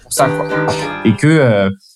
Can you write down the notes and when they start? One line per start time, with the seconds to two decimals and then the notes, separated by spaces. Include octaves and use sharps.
0.17 D#3 G#3 D4 G4 B4
0.49 D#3 G#3 D4 G4 B4
0.80 G#2 G3 D4 F4 G#4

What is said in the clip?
pour ça quoi. Et que euh,